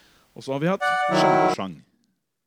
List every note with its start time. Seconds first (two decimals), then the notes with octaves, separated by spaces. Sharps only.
0.81 D5 F#5
1.10 D#3 F#3 E4